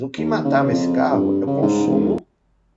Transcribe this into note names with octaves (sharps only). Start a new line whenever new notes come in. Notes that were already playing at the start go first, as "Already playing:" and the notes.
D#2
C#3
F2
G2
C#3
G#2
E1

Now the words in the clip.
O que matava esse carro é o consumo